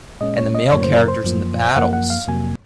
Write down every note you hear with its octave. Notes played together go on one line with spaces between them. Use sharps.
A#2 G#3 C#4 D#5
C#5
D#5
F#2 C#3 F#3 A#3 C#5
C5
A#4
C5
F#2 F3 A#3
F#2 F3 A#3 F#5
F#5
F5
F2 C3 F#3 A#3 G#5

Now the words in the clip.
and the male characters in the battles,